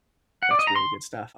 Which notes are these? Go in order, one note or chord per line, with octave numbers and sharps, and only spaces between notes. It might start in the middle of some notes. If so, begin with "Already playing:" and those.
F#5
D5
D#5
A#5
C6